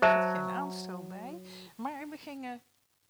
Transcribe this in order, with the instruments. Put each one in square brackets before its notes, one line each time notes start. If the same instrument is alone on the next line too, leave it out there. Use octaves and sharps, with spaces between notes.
[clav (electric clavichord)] F#3 [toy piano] C5 E5 A5